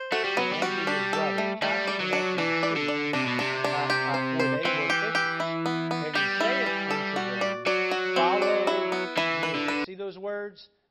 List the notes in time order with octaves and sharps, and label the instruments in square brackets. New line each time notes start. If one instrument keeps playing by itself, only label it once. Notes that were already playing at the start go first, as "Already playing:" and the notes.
Already playing: [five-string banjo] C5
[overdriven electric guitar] A3 [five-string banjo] F#4
[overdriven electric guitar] G3
[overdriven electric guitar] F#3 [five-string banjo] B3
[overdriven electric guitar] G3
[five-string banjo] F#4
D4
A4
A3
[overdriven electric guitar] G3 [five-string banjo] A3
[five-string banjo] D5
[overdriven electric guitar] F#3
[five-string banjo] D4
[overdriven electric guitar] E3 [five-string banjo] D4
[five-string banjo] D5
[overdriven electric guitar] D3
[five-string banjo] D5
[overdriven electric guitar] C3 [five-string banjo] D4
[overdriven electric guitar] B2
[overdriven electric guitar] C3 [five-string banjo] D4
[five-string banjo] D4
G4
C5
C5
[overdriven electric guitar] E3 [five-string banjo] C4
[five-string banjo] G4
G4
E4
B3
B3
[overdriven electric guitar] G3 [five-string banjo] G4
[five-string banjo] E4
E3
A4
F#4
D5
[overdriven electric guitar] F#3 [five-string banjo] D5
[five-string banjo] F#4
C4
D5
E4
B3
[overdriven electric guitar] E3 [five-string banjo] E4
[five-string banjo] B4
[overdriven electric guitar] D3
[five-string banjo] B4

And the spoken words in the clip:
and Andrew his brother, casting a net into the sea, uh, uh, for they were fishers. And he saith unto them, Follow me. You see those words?